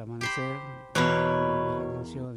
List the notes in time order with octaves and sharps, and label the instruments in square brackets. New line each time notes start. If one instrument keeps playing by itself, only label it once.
[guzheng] G4 C5 B5
[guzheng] E2 A#3 [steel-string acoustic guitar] B2 C#5 [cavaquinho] B4